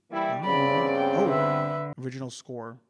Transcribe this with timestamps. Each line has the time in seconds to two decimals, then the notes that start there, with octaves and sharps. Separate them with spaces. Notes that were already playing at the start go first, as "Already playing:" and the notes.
0.11 E3 G3 A#3 E4
0.45 G2 C#3 B3 C4 D5 B5
0.96 G5
1.28 D3 B4 E5